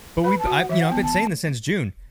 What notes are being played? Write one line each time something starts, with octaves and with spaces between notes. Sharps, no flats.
B4 B5
A5
F#4
F#5
E3 E5
F#5
B3 A5
A5